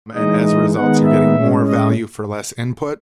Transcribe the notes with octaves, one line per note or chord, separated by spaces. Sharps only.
E3 G#3 D#4 D#5
D#5
D#3 G#3 B3 D#4 F#5
E5
A2 G#3 C#4
D#5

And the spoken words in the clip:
And as a result, you're getting more value for less input.